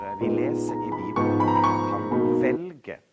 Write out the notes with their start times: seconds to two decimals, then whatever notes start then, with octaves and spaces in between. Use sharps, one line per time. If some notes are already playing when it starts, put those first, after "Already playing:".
Already playing: A#5
0.21 A#2 G#3 B3 D#4
0.69 A#5
0.92 B5
1.16 G#2 F3 B3 D#4 C#6
1.40 B5
1.48 A#5
1.55 B5
1.64 C#6
2.11 B2 A#3 D#4 B5